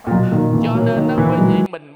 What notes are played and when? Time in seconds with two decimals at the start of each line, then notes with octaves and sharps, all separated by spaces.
0.07 A#2
0.10 B2 F#3
0.32 A#2 D#3
0.53 A#2 E3
0.75 F#3 A#3
0.96 D#3 A#3
1.17 A#2 E3
1.38 F#3 G#3